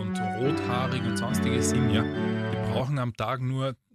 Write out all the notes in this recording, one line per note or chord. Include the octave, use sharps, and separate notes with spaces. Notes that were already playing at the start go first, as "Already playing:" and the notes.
Already playing: F#3
F#5
G2 E3 G3 E6
G6
F#6
F#2 D3 F#3 A3 A6
A6
A2 F#3 A3 G6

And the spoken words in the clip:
und rothaarig und sonstige sind, ja, die brauchen am Tag nur